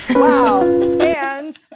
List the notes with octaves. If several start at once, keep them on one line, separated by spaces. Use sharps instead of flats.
C#4 B4
F4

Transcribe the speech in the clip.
Wow. And